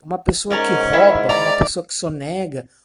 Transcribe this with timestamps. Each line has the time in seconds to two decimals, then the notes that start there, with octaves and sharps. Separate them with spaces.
0.50 G#2 C#4 A#4 D5 A#5
0.93 E4 E5
1.29 D5 A#5